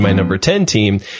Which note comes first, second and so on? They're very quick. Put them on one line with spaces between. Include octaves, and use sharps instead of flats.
F3 C#4 B3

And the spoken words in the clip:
my number 10 team.